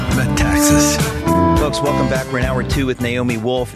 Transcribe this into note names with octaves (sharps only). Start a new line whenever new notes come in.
D4
A2 E3 A3 E4
E4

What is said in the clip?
Metaxas. Folks, welcome back. We're in hour two with Naomi Wolf.